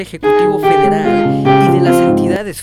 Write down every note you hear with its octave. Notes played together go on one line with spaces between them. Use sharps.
D#4 G#4
D#3
D#3 G4
G#3
G#3 F4
C#3
C#3 G4
F3
C4 F4
G#2